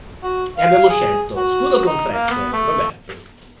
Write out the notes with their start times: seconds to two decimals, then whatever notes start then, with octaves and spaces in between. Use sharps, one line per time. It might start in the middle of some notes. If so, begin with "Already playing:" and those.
0.23 F#4
0.57 F5
0.89 G#4
1.37 F#4
1.87 D#4
2.12 A#3
2.30 B3
2.53 A3